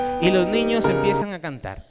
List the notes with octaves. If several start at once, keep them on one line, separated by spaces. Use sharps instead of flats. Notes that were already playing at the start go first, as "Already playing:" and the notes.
Already playing: B3 G5
D#4
G3
C#3 A#4 A#5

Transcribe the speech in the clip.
y los niños empiezan a cantar.